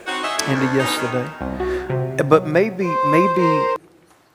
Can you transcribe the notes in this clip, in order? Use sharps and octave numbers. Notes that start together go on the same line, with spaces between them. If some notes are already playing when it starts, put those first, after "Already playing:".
C4 D#4 F#4
G#4 C#5 D#5 E5
F2 A2 D3 A3 E4
D2
D2 B2 C#4 D#4
D#3
C2
F#4
C3
F#3
C5
A#4 C5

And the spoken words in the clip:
ended yesterday. But maybe, maybe